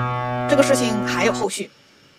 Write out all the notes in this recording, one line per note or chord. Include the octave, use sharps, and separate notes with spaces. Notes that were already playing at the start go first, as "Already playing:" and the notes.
Already playing: B2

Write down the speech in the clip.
这个事情还有后续。